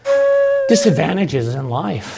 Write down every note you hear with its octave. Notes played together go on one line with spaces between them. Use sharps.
C#5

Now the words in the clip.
disadvantages in life?